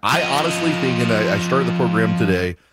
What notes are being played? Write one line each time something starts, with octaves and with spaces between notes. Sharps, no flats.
F3 D#5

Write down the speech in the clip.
I, I honestly think, and I, I, started the program today,